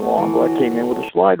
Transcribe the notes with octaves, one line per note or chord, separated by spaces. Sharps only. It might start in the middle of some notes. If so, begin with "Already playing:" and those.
Already playing: A3 B3
E3
F#3
A3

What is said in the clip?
long, but I came in with a slide